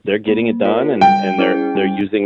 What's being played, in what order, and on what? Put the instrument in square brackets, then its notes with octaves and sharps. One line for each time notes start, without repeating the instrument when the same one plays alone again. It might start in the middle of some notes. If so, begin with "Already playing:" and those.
[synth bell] A#3
F4 A#4 C#5
[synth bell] G3 [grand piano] G5
[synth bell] C#4 E4 G#4 C5
G3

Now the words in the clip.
they're getting it done, and and they're they're using